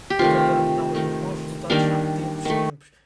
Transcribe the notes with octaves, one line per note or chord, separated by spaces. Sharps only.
G4
C3 D#3 A3 F4
D#3 A3
D#3 G3 A#3 D4
D#3 A3